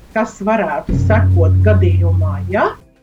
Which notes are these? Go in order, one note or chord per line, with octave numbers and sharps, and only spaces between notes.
F#2 C3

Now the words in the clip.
kas varētu sekot gadījumā, ja